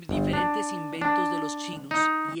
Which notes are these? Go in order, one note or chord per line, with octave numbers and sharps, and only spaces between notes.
G1
D4
D4
D#4